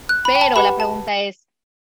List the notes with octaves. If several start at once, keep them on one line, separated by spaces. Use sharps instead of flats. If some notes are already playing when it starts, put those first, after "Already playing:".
F#6
B5
G5
A5
G4 B4 F#5 B5
A5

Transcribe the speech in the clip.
pero la pregunta es,